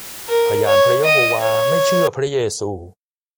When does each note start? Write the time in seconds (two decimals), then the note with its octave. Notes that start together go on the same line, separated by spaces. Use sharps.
0.28 A#4
0.65 C#5
1.04 D#5
1.41 C#5